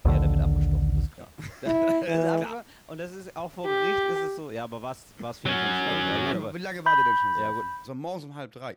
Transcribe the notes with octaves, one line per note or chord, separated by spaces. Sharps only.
A#1 D#2 D3
E4
E3
G4
F#3 C#4
B5 G6